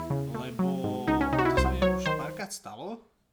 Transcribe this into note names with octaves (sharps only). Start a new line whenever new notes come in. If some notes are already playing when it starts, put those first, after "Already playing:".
Already playing: E2 E4
C#3
A3
F#3
G#2
C#2 D#4
C#4
C3 D#4
F#4
E4
C2 C5
F#3 C#5
D#3 C5